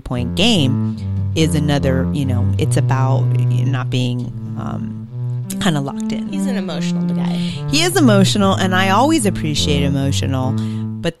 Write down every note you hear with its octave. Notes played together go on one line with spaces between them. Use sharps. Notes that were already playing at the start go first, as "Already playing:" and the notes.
F2
A2
G2
F2
F2
G2
B2
A2
B2
G3
A3
G3
F3
D3
B2
A2
A2
F2
G2
A2